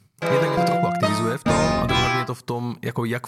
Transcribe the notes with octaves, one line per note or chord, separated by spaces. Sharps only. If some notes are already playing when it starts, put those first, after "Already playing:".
E3 G3 G#3
F3 F5
A3 D#4 D#5
D#1 F#2 C3 A#3 D#4 F4 D#5
E4 F4 G4